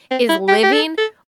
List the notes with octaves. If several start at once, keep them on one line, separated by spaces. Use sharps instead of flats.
C4
E4
G4
G4
A4
A4